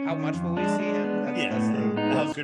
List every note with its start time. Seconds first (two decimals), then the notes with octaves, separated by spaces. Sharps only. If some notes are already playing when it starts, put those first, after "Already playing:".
Already playing: C#4
0.10 D#3
0.34 F2
0.57 G#3 D4
0.80 G#3
1.04 B3
1.27 B3
1.51 A2
1.74 G#3
1.96 B3 D#4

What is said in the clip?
How much will we see him? That's, Yeah. that's the how question.